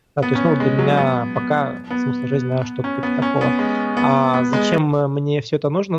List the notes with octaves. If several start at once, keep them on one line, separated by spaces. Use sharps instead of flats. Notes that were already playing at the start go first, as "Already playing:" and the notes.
B3
C#4
B3
G#3
F#3
B3
B3
B3
C#4
B3
C#4
B3
G#3
B3
B3
G#3